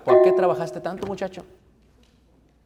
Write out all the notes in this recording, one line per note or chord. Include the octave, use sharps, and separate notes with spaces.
F4 F#4 D#5 E5 F#5 G5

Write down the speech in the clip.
¿Por qué trabajaste tanto, muchacho?